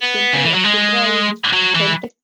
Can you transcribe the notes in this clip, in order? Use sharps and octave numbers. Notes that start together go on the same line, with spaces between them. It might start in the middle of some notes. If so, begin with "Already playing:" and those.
Already playing: B3
C#3
E3
F#3
G#3
F#3
E3